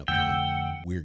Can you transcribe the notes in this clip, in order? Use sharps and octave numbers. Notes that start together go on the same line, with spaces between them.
F2 D3 A3 F#5 G5 E6